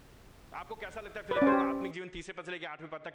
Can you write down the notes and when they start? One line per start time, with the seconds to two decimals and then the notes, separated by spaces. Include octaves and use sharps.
1.31 B4
1.36 D5
1.42 C#4
1.47 C5
1.52 G4